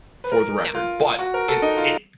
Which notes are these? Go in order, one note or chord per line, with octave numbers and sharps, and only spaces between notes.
B4
A#4
F4
F#4
A#4
A4
D#4
F4